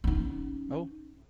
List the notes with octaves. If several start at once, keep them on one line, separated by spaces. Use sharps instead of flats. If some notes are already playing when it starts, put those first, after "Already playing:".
C#4 D#4